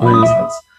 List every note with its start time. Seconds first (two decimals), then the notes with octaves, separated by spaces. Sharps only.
0.05 B5
0.14 D#6
0.23 E5